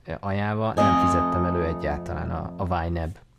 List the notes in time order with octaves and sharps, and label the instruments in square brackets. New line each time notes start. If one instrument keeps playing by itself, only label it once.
[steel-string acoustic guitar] F2 A3 D#5 G#5